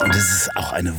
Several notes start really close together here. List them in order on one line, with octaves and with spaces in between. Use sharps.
F6 C7 G#6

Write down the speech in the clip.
und es ist auch eine